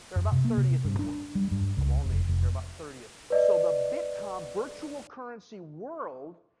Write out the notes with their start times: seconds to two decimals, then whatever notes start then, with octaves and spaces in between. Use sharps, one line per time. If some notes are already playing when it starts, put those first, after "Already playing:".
0.16 F#2
0.32 C3
0.45 A#3
0.57 C3
0.84 G2
0.99 D4
1.35 G3
1.51 G2
1.77 C#2
2.04 F1
2.29 F1
3.30 B4 D5 D#5